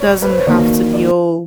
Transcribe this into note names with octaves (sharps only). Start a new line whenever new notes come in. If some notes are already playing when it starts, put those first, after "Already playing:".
Already playing: C#5
B4
C5
C#5
D#3 F#3 A#3 D5
D5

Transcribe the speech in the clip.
doesn't have to be all